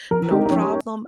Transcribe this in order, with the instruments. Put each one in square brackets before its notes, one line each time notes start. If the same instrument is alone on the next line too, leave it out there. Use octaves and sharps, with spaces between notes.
[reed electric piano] F3 [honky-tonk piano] A#4
[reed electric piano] G#3 C4 D#4 [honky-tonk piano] G4
[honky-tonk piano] D#4
[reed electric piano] F3 [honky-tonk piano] C#4